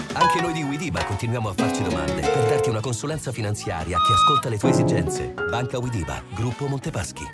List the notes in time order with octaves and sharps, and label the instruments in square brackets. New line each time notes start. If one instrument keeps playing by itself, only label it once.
[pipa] B4 G#5
F#4
C#3 F#3
[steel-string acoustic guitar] B3 C4 D4 G#4 E5 F#5
D#3 F3 F#3 A3 C#4
F#3 C#4 F#4
A4 A#4 C5 F5 F#5
[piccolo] D#6
[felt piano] C#3 E3 F3 C4 D4 D#4
F#4
G#4 F6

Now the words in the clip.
Anche noi di Widiba continuiamo a farci domande per darti una consulenza finanziaria che ascolta le tue esigenze. Banca Widiba, gruppo Montepaschi.